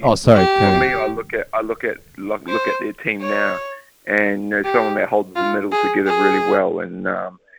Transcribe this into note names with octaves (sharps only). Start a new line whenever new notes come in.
G4
C5
C#5
G4
F4
G#4
G#4